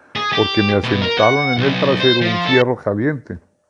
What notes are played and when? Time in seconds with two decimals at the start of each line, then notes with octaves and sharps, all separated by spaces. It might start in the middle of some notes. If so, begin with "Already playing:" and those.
0.16 G#4
0.33 G4
0.83 B2
1.01 A#4
1.17 F#5
1.58 B1
2.00 C5
2.21 F3
2.46 A4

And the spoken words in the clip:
porque me asentaron en el trasero un fierro caliente